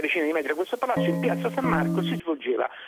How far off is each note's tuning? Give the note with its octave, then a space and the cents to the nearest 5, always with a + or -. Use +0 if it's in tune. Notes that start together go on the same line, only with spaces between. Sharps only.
F3 -45 C#4 +0 C5 +0
F3 -40 E4 -15